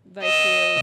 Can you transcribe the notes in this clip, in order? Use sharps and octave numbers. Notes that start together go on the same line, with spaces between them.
D#5 E6